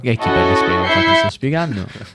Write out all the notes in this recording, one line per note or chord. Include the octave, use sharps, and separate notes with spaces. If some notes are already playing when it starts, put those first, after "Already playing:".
C#4 E4 F#4 A4 D#5
E4 E5 G6 C7 C#7